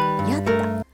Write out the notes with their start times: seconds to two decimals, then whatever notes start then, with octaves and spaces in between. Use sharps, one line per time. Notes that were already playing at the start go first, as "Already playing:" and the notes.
Already playing: D#3 G3 B4
0.19 G2
0.46 A3 A#4